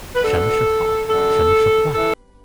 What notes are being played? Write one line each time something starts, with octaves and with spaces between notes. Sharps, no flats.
B4
D2 D3 A4
F#2 D3 A4
E3 A4